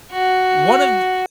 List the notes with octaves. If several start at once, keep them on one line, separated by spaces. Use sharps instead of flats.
F#4